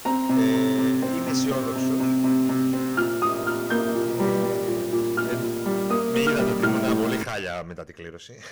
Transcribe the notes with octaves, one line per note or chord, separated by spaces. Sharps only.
C4 A#5
C3
C3
C3
C4
C3
C4
C3
C3
C3
C3
C4
A#2 F6
A#2 D#6
A#2 F6
A#3 G6
A#2
G3
G3
A#2
A#2
A#2 F6
A#2
G3
A#3 D#6
A#3
F6
G3
A2 F6
A2